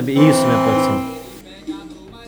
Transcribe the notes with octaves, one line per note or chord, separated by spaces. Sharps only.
E3 C4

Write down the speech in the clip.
isso, minha produção.